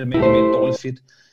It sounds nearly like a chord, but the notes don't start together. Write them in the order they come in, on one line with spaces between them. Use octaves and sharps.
E4 G4 A3 C5